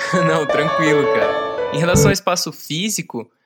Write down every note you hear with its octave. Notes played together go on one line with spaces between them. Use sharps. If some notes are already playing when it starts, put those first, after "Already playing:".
Already playing: C#5
C#5
D5
C#5
A4
C#5
D5
B4
D3 G3 C#4 A4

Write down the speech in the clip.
Não, tranquilo, cara. Em relação ao espaço físico,